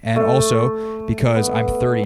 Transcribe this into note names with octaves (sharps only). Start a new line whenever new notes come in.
A3
B3